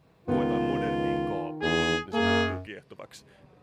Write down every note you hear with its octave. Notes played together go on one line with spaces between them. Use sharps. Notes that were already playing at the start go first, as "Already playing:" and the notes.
C#2 D#3 B3 F4
E2 G#4
F#2 A#3 G#4